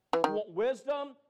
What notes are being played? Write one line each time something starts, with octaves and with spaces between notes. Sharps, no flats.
E3
D#3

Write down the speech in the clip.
You want wisdom?